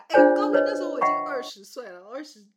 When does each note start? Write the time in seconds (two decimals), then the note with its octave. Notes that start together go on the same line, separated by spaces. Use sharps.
0.14 D4 F4 G#4 C5 D5 G#5
0.53 B4 C#5 D#5
1.01 D#5 E5 F#5 G5 B5 C#6